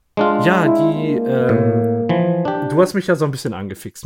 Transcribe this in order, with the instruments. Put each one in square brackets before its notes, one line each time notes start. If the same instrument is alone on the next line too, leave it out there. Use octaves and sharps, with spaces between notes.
[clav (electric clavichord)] G#3 D4 F4
[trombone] E4
A#3
[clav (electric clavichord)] A2
E3 F3
D4 G4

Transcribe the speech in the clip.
Ja, die, ähm, du hast mich ja so ein bisschen angefixt.